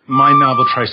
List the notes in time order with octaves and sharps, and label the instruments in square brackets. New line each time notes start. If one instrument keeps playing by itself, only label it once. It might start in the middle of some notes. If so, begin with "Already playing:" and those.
[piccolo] D6